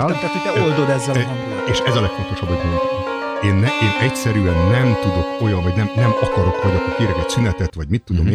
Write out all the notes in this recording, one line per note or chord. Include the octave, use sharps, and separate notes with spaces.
D4
A4
C#4 A#4
C#4
C4
B4
A#4
B4
C5
C#4 D5
C4 C5
C#5
C#4 C5
A#4
D5
C#5
D4
C4
B4
C#4 C5
A#4
C#4 B4
C#4
C#5
C5
B4
A4
A4
B4
C4 A#4
A#4
C#4 B4
C5
A#4